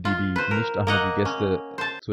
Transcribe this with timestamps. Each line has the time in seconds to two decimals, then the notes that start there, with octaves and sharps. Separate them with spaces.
0.05 F4
0.36 B4 C5
0.51 A#4
0.87 A#3 D#5 F#5
1.25 C#4
1.78 C5 A5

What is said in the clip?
die die Nicht-Ahmadi-Gäste zu